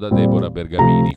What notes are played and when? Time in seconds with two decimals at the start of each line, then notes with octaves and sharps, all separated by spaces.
0.11 A#2 G3 C4
0.78 C3 F3 A3 A#5